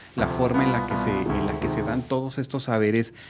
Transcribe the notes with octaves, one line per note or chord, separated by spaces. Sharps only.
D2 C3 F3
C2 B2 B3 F4
C2 B2 B3 F4
D2 C3 D#3 G#3
D2 C3 D#3 G#3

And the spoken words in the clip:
la forma en la que se, en la que se dan todos estos saberes